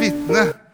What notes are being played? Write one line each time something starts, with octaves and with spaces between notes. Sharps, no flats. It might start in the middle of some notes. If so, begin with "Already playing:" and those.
Already playing: D4
A#4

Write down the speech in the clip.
vitnet